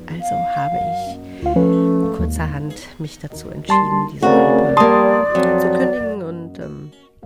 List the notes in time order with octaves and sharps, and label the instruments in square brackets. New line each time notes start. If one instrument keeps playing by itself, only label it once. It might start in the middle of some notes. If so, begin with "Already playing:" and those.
[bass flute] F5
[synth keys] D2 F5 [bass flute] F4
[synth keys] F3 C#4 B4 [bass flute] A3
[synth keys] D#2
[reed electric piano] G3 A5 C6
[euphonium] C#3 [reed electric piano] A3 C4 A#4 [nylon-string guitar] F#4 [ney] D5
[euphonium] G3 [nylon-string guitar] A#3 A5 [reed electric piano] C6 D#6
[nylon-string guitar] F2 [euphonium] F#3